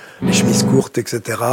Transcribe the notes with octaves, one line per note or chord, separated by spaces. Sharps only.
A2 C3 F#3 G#3 B4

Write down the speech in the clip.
les chemises courtes, etc.